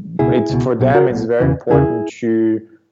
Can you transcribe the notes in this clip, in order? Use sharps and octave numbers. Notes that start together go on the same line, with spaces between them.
C#2 B2 E4 G#4
C#2 B2
B1 B2
F#4 A#4
B1 B2
E2 C#3 E3
E2 C#3 E3 E4 G#4